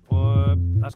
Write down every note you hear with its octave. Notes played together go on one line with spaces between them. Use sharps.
F2
A2
F2
F2
A2